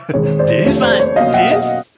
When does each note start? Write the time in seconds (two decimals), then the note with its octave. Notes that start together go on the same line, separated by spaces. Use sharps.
0.14 D#3 G#3 C4 C#5
0.39 C5 D5
0.65 C3 F3 A3 D4 C#5
0.82 C5 D5
1.00 C#5
1.16 B2 F#3 A#3 D#5 F5
1.34 E5 F#5
1.51 D#5 F5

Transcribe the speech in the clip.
this Fun. this.